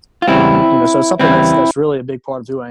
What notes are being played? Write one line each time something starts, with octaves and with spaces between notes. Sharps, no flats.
F4
E2 C#3 E3 G3 C4 E4
E2 C#3 E3 G3 C4 E4